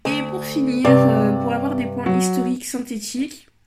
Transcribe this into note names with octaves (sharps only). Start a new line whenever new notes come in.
D2
G2 C3 D5
F#3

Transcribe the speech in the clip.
Et pour finir, pour avoir des points historiques synthétiques,